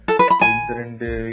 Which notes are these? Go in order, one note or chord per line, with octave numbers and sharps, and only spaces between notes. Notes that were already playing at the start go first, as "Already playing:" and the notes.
A4
B4
B5
G#5